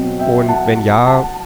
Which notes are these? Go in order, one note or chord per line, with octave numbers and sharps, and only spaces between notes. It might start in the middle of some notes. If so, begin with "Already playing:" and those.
Already playing: B2 F#3 C4
E5 G5
F#5 A5
F#5 A5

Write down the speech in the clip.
und wenn ja,